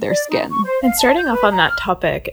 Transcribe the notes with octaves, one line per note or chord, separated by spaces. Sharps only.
D5
D#4
C#6
C5
F5
A5
G6
B4
A#5
F6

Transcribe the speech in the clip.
their skin. And starting off on that topic,